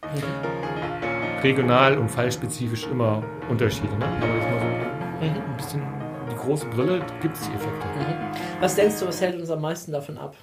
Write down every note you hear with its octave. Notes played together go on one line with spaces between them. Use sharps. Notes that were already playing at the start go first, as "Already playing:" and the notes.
D#2 D#5
C#3 C#5
F3 A#4
D#2 G#4
D#4
A#1 F4
A#2 C#4
F3 D#4
A#1
D#2 G#4
C#3
F3
D#2
D#3
D#3
D#2 A#4
D#2
F1 A#4
D#2
C#3
F1
A#1 G#4
F4
A#2 D#4
F3 C#4
A#1 D#4
F1 F4
F2
C#3
F1
G#1
G#2
D#3 D#5
C#5
G#1
A#4
A#1 G#4
A#2 A#4
F3 C#5
A#1
G#1
G#2
D#3 A#4
G#1 G#4
G#1 F4
G#2
F3
G#1
G#1 D#4
G#2
D#4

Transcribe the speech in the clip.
Mhm. Regional und fallspezifisch immer Unterschiede, ne? Aber jetzt mal so Mhm. ein bisschen die große Brille, gibt es die Effekte. Mhm. Was denkst du, was hält uns am meisten davon ab?